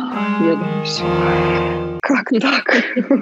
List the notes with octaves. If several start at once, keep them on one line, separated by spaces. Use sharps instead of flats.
G3 G#3
D#3
E2 D#3 F3